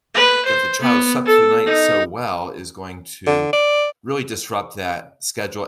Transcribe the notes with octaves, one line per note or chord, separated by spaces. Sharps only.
B4
C5
B3
A4
D#4
D3
D5